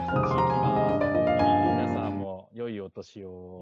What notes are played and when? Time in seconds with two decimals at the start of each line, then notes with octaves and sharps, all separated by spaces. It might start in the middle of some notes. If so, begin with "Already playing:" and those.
Already playing: F2 G#5
0.08 F6
0.12 C3 D#3 G#3 C4 D#6
0.23 D6
0.31 C6
0.37 F2 A#5
0.50 G#5
0.63 C3 D#3 G#3 C4 G#5
0.76 D#5
0.89 G2 D#5
1.01 D5
1.14 F3 A#3 D#5
1.27 F5
1.39 G2 G#5
1.64 F3 A#3
1.90 G2